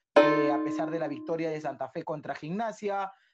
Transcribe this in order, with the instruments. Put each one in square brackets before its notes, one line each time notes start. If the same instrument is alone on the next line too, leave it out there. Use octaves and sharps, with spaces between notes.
[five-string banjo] D#4 F4 A4 D5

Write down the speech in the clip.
eh, a pesar de la victoria de Santa Fe contra Gimnasia.